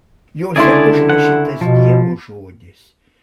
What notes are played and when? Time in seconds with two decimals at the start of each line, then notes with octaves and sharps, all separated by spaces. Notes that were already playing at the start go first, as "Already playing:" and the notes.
0.56 C#2 D3 E4 G#4 D5 C6
1.09 F#5
1.61 B2 F3